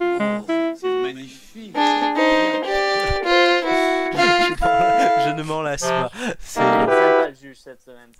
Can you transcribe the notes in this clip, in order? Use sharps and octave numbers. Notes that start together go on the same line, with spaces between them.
F4
G#3
E4
F#4
D4 G#4
D#4 C5
G4 D5
F4 C5
E4 F#4
F4 F5
E4 A4 F5
C3 F3
G3 A3 A#3 D#4
E4 F#4 G4 B4